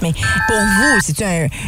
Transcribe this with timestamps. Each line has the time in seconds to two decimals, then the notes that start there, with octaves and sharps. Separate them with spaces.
0.23 E6 G6 A6
0.40 A5 G#6
0.59 G6 G#6
0.71 G6 A6
0.76 C6
0.82 G#6 A#6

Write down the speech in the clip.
Mais pour vous, c'est un,